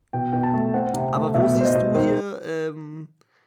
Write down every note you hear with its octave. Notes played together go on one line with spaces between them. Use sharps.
B2 G5
B2 G5
A5
A3
C4 F#5
C3
A3
B2 E5
B2
C5
D#5
B2
D#3 C5